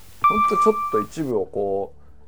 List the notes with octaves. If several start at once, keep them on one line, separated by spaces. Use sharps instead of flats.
D6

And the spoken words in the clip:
ほんとちょっと一部をこう